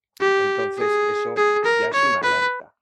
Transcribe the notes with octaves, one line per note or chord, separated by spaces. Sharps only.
G4
G#4
G#4
A#4
C#5
B4